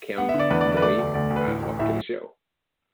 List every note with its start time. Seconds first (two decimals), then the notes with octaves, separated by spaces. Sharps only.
0.18 B3 F#5
0.29 E5
0.34 D3
0.40 D5
0.50 E2 B4
0.61 D5
0.66 E2
0.72 D5
0.77 B4
0.82 A3 D5
0.98 D2
1.14 D2 D5
1.30 D2
1.36 B4
1.46 A2
1.62 A1
1.79 A2 E5